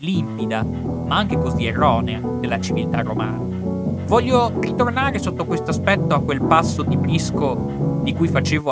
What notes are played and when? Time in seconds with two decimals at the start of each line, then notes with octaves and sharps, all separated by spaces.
0.14 A2
0.38 A3 F#4 A4
0.61 E1
0.84 E2 E3 B3
1.07 E1
1.30 E2 E3 B3
1.54 F#1
1.77 E2 B2 F#3
2.00 B2
2.24 B3 A4
2.47 F#2
2.69 E3 B3 A4
2.93 B1
3.16 B2 B3 E4
3.39 F#2
3.62 F#3 A3 C#4
3.86 F#1
4.09 E2 B2
4.32 F#1
4.55 F#2 F#3 A3 E4
4.78 F#1
5.01 E2 C#3
5.25 B2
5.47 A3 F#4 A4
5.70 F#1
5.94 F#2 C#3 E3
6.17 E1
6.40 E2 B2 B3 E4
6.63 F#1
6.87 F#2 C#3 E3 B3
7.10 B1
7.33 B2 A3 C#4
7.56 C#2
7.79 C#3 E3 C#4
8.03 F#1
8.26 F#2 C#3 E3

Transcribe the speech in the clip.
limpida, ma anche così erronea della civiltà romana. Voglio ritornare sotto questo aspetto a quel passo di Prisco di cui facevo